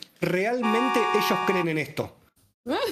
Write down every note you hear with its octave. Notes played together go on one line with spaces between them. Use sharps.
F#4 G#5 A#5 D6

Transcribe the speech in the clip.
realmente ellos creen en esto.